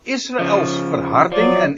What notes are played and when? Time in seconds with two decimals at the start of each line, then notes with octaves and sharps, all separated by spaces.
0.39 C#3 F3
1.32 F3 F#3 D5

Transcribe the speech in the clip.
Israëls verharding en